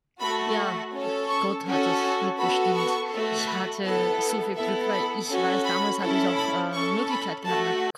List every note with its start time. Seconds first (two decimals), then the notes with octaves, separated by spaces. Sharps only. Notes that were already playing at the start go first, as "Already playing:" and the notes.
0.20 A3 F#4 A4 B5
0.92 C#4
0.98 A4
1.29 C#6
1.65 C#4 F#4 A4
2.37 B3 F#4 A4 B5
2.74 C#6
3.10 A3 F#4 A4
3.46 B5
3.83 B3 E4 A4 A5
4.55 B3 E4 A4 E5
4.92 B5
5.28 C#4 F#4 A4
5.64 B5
6.00 C#4 E4 A4
6.36 B5
6.73 C#4 A4 C#6
7.09 B5
7.45 A3 F#4 A4 A5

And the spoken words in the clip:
Ja, Gott hat es mitbestimmt. Ich hatte so viel Glück, weil ich weiß, damals hatte ich auch äh, Möglichkeit gehabt, nach